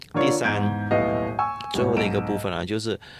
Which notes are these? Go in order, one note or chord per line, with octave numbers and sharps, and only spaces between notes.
D3 A#3 D4 F4 C#5 D5
E2 G#2 G6 G#6 D7
D#1 B1 A2 B3 D#5 F5
G#5 C#6 E6
D#1 G#1 A2 C#5
B1 G#2 D7 E7